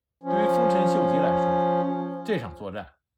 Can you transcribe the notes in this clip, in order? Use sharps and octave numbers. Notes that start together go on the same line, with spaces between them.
F3 C#4